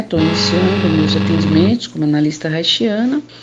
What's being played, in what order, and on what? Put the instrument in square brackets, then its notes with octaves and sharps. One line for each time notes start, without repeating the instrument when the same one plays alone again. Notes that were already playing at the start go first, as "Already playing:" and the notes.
[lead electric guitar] G2 G#4